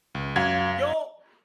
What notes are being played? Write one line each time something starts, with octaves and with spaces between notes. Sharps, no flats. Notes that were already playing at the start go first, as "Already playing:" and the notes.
C#2
F#2 F5 G#6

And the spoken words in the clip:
क्यों